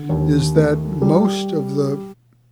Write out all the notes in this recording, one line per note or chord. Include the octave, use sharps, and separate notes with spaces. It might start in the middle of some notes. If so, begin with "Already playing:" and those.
Already playing: D3
D#2
A3
G3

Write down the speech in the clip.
is that most of the,